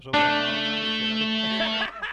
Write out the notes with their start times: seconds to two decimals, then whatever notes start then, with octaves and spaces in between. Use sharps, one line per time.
0.14 A3 D4